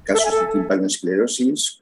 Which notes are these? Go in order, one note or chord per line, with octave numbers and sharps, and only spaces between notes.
A4
E5
G#5
A4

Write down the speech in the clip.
casos de timpanoesclerosis